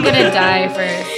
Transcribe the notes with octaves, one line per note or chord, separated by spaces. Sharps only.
C3 F#3 G3 C#4
D#4